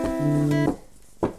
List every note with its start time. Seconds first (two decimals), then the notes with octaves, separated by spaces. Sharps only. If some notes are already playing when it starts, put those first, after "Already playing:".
Already playing: C4 E4
0.20 D3
0.51 E4